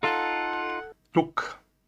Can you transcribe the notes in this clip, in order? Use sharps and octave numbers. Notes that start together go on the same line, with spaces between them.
D#4 F4 A4 F#5